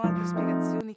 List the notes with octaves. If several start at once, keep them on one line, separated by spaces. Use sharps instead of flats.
F3
A3 C4 D#4